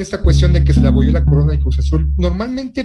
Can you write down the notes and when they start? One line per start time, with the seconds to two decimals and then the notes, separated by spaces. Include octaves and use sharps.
0.24 C#2 C#3
0.76 G#3 B3
1.27 D3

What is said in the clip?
esta cuestión de que se le abolló la corona y Cruz Azul. Normalmente,